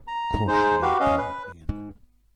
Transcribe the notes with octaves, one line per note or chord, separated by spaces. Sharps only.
A#5
G#3 D#4 C5
F#4 G4 B4 F5
C#4 D#5 F5
B4